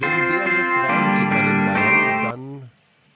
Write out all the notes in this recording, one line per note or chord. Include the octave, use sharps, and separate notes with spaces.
C4 F4 C5
C4 F4 C5
D3 G3 A#3 D4 G4
D3 G3 A#3 D4 G4
A3 D#4 G4 C5